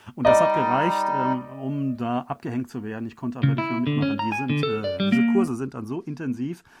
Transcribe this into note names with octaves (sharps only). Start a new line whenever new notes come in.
G3 D#4 D5 D#5
C#3
E4
D3
C#4
A#5
G#5
D3
A4
D5
G3
A#3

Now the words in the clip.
Und das hat gereicht, ähm, um da abgehängt zu werden. Ich konnte aber nicht mehr mitmachen. Die sind, äh, diese Kurse sind dann so intensiv.